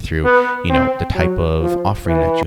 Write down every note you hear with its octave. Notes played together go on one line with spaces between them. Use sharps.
B3
C4
F#3
F3
E3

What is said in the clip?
through you know the type of offering that you